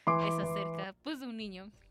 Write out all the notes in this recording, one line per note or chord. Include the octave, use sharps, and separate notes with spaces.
E3 C6 D6
E3